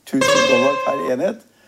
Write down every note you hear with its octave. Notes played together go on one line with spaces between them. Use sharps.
C5
C#5
C5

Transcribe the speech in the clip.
000 dollar per enhet.